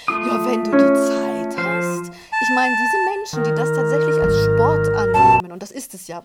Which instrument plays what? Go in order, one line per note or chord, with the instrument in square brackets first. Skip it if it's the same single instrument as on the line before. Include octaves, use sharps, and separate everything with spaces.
[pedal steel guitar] A3 F4 D#6
[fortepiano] C#4
[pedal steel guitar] F3 C5 F5
[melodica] A5
[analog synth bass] D#3 [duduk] A#4
[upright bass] G#1 F#3
[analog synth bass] F#2 [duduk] B2 [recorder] A5